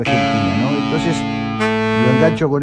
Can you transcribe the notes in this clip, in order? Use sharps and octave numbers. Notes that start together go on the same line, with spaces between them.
A2 C#3
A3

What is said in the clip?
argentina, ¿no? Entonces, lo engancho con